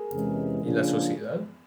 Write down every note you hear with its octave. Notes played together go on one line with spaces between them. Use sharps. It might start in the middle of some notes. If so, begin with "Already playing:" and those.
Already playing: G#4 A#4
E2 C3 E3 G#3 C#4
C#3 F3 A#3 D4 F4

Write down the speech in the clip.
y la sociedad